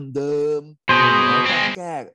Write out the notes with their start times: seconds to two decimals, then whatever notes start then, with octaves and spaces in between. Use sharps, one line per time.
0.89 B2 G#4 C5
1.46 G#3 C4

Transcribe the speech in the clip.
เดิมอืมๆแล้วก็แก้